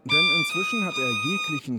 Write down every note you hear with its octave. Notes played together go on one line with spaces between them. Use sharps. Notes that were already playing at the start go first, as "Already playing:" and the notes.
D6
D#6
D#6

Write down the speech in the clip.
Denn inzwischen hat er jeglichen